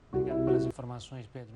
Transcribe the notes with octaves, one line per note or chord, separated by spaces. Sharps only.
C2 F#4
E4
C3
F#4